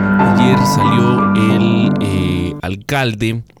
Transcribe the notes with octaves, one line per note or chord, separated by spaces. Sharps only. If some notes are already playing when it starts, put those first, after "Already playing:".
Already playing: B1 G2
G1 A5
D3 B5
B5
G2 D6
G2 D6
G1
D3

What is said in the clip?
ayer salió el eh, alcalde